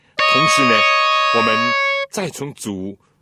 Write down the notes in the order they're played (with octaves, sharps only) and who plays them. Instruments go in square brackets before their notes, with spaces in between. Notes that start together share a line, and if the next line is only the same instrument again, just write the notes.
[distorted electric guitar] C#5 [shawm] D#5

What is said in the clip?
同时呢，我们再从主